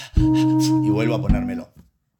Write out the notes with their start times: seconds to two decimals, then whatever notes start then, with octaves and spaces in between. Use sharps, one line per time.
0.17 C3 D#4
1.29 B3